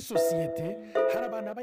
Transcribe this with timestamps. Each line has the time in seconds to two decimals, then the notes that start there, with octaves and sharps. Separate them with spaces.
0.15 E4 B4 E5
0.95 F4 A4 C5 E5